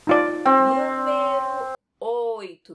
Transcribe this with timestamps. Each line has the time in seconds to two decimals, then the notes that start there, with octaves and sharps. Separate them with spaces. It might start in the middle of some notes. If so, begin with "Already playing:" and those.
0.07 D#4 F4 D5
0.46 C4 G5